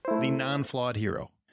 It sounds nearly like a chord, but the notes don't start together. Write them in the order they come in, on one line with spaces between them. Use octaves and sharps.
C5 E4 A3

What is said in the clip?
the non-flawed hero.